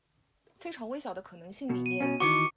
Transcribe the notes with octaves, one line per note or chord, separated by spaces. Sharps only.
B2
D#7
B2 C#4
D#3 E3 F#4 C#6 D6 C#7